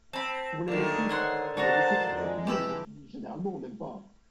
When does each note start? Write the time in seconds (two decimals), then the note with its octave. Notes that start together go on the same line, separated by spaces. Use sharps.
0.13 C4 A5 B5
0.68 D3 D#3 A#3
1.09 G#2 C#5 F#5 C6
1.57 D4 F#4 C5 F#5 A5 A#5
2.16 F2 G#3
2.47 E3 G4 A5 B5 E6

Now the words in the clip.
Pour les laisser. Les laisser travailler. C'est plus dur. Généralement, on n'aime pas.